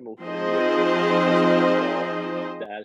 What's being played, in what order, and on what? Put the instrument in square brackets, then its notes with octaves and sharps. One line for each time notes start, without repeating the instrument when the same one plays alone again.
[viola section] F3 C4 D#4 G#4 C5 D#5